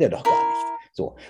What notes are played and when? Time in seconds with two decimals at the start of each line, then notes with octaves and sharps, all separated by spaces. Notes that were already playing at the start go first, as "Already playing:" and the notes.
0.25 E4 A#4